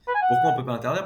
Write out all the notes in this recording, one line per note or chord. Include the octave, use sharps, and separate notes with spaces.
B4
G#5
F#5